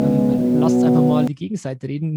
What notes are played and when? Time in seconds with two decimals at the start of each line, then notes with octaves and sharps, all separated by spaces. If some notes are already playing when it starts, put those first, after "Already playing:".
Already playing: C#2 C#3 G#3 B3
0.34 B2 F#3 B3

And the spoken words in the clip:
Ähm, lasst einfach mal die Gegenseite reden.